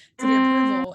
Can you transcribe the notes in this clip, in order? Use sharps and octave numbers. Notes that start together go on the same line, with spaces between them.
C4